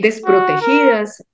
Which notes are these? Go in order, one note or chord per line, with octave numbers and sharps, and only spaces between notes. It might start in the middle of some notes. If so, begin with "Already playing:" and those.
F#4
A#4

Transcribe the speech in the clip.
desprotegidas